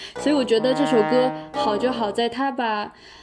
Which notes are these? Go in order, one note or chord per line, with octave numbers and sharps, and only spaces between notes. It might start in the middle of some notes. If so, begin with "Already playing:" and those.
B1 E3 B4
D#3
C2 C#4 D#4 D5